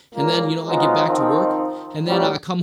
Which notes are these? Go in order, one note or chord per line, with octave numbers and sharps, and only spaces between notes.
C#2 A#2 A#3
F3 F#3 G#3 B3 D#4 F4
D#3 F3 C4 D#4
A1 A2 F#3 G3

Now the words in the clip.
And then, you know, I get back to work, and then I come